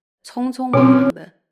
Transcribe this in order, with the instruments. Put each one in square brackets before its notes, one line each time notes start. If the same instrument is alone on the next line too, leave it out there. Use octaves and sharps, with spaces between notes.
[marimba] B2 C4 [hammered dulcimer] C#4